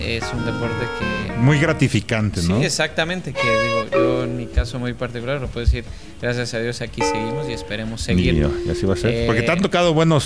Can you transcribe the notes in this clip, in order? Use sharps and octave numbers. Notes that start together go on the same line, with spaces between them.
G#3 F#4 A#4
A2 D#3 C4 A#4
B3 A4 C#5
D1 A2 F#3 C5
A#3 D#4 A#4
C#5
E4 G4 C#5
D4 A#4 C#5 A5 B6 D7
F4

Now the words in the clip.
es un deporte que Muy gratificante, Sí, ¿no? exactamente, que digo, yo en mi caso muy particular lo puedo decir, gracias a Dios aquí seguimos y esperemos seguir. Niño, y así va a ser. Eh, Porque te han tocado buenos.